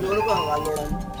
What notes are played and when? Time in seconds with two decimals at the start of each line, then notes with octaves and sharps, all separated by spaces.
0.12 G#4
0.20 A5
0.28 B5
0.37 C6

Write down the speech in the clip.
Valorant.